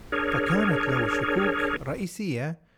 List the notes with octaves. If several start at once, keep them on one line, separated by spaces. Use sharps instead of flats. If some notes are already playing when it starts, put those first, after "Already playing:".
D4 G#4 A#4 C#5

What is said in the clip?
فكانت له شكوك رئيسية